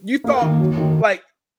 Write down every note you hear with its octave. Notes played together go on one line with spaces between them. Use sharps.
A#3
D#3
F#3
D#3